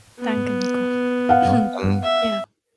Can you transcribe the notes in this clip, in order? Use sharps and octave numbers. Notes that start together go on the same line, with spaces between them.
B3
F5 F#5
E5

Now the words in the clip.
Danke, Nico. Ja, dann, ja.